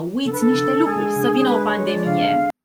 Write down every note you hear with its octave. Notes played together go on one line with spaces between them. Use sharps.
D3 A4
B4
A4
D3
G#3 G#4
D3
G#3 B4
C#5
G#3
D5
D5
D3 F5